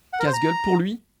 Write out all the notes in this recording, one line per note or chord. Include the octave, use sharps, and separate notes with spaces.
F#5
A#4
C5
A#5